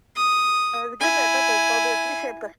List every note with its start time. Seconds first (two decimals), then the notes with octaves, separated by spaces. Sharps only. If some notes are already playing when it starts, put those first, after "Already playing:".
0.16 D#6
1.00 E4 G#5